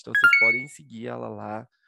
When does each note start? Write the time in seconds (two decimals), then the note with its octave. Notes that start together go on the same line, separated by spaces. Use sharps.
0.15 G#6
0.24 F6
0.33 C#7